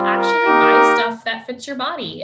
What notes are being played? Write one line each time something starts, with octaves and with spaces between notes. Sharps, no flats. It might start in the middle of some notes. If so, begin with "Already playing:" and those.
Already playing: G3 C4 F4
A#4
A#3 D#4 G4